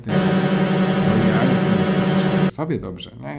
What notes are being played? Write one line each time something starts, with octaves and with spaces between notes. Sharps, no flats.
D#3 F#3 G3